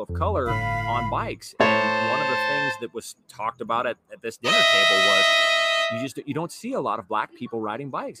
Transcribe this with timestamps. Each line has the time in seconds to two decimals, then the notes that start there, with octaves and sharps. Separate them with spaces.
0.09 F2
0.46 G1 A2 F5 B5
1.60 A2 C5 C#5 A5
4.46 D#5 E5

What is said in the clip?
of color on bikes and one of the things that was talked about at, at this dinner table was you just you don't see a lot of black people riding bikes.